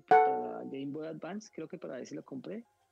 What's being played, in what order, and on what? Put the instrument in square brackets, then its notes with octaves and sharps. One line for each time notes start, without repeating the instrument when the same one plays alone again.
[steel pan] A4 F#5